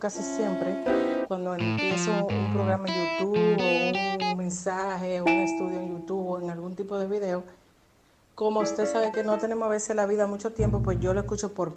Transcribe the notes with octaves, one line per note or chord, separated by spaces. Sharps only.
F3 C#4 C5 E5
B3 C#4 D#4 E4 G4 C5
A2
D4
F3
G#2
E4
F3
B3
G4
G#4
E4 E5 G#5 D7 E7
E4 G#4 A4 D5
C#4 E4 D5 F5
D5 A5
C5
E4 A4 D#5 A5
B1 A2